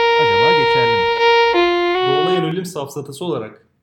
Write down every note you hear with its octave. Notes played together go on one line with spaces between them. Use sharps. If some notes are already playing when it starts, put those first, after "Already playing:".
Already playing: A#4
A#4
F4
F#4